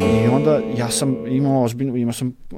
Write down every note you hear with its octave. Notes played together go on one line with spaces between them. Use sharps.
D#2 A3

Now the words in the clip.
Mm. I onda ja sam imao ozbiljno, imao sam